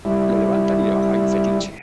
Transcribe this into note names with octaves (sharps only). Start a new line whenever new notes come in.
G3 E4